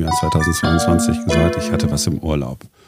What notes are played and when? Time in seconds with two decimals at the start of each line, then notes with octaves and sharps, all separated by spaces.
0.07 F#5 B5
0.40 D6 A6
0.63 A#3 D5 F5 F#5
1.29 A3 F4 B4 E5